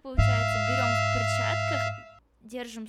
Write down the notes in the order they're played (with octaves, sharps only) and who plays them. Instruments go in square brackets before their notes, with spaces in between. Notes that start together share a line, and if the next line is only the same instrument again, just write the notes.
[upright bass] G#2 [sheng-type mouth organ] E5 F5